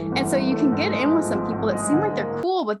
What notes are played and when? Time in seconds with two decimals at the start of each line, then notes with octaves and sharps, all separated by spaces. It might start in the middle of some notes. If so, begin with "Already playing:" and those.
Already playing: G2 E3 A3
0.12 G1
0.32 G2
0.52 A3
0.72 G#2
0.92 G#3
1.12 F3
1.33 G#1
1.52 G#2
1.72 G#3
1.93 D3
2.12 A#3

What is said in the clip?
And so you can get in with some people that seem like they're cool, but